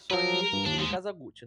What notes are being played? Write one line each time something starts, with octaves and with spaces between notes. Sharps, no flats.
F3 F#3 A#4 B4
G2
D#2 D4
G#2 G#3